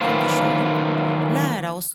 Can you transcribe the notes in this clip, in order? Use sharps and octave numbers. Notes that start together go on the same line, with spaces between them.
D#3 E3 F#3 A#3 F4 C5